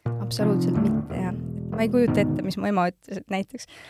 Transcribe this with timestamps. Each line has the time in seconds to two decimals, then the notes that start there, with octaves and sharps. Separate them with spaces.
0.06 A#2
0.40 C3 F3
0.74 D#2 A2 D3 A3
1.10 E1
1.72 E1
2.08 D2 G#2 B2 D#3